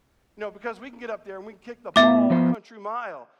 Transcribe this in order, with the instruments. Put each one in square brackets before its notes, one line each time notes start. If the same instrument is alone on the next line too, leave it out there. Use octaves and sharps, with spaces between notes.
[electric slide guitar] A2 B3 [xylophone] E5 D6
[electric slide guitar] F3 B3 C5